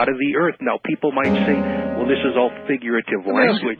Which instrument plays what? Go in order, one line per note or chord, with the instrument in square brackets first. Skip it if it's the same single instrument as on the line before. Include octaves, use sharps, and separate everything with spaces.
[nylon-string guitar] E2 G3 D#5 [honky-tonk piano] G#3 [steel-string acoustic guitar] A#3 C4 C#4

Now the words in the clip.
out of the earth. Now, people might say, well, this is all figurative Let me ask you- language.